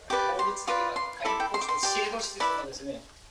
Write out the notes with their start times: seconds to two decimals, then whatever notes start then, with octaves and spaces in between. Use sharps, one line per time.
0.10 G4 B4 D5 D6
0.39 C6
0.67 F4 B4 D5 D6
0.96 C6
1.25 E4 A4 D5 B5
1.40 G5
1.54 C6
1.61 D6
1.68 C6
1.83 G4 D5
2.40 E4 B4 D5 B5